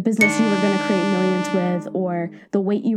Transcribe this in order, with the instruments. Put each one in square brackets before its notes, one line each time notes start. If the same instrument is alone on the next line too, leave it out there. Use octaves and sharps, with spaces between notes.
[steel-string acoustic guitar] D#3 G#3 [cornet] D4 [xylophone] C#7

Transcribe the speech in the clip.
business you were going to create millions with, or the weight you